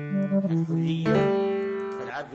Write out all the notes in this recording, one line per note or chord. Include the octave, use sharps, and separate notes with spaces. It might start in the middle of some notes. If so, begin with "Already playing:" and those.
Already playing: D3
G3
G3
G3
E3
E3
D3 A3
G3